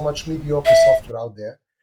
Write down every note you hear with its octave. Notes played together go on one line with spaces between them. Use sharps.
E5